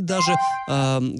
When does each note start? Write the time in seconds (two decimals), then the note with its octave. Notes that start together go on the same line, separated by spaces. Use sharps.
0.09 F5
0.18 C6
0.26 G5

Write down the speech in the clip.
даже э,